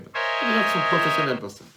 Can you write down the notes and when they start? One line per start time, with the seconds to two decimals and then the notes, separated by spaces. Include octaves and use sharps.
0.14 A#4 C5 C#5 D#5 E5 G#5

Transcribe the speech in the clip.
blanche. Il y a des gens qui sont professionnels pour ça.